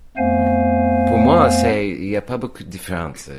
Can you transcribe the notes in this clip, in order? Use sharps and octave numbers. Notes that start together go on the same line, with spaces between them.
F2 A3 B3 C5 F5 G#5